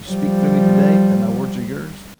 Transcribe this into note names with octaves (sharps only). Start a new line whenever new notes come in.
F3 G3